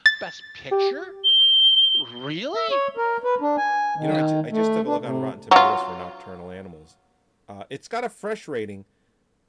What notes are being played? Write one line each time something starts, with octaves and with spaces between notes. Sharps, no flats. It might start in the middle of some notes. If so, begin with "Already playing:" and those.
A6
G4
G7
E5
C#5
A#4
B4
D4
G#5
D#3
A3
D4
C3
F#3 F4